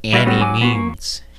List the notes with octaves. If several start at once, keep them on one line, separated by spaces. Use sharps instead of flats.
G3 E4 F#4 B4 F5
F#3 G3 B3 C#4 F#4
F#3 G#5 D6
B3 F4 F#4
A#3 C#6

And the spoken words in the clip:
Annie means.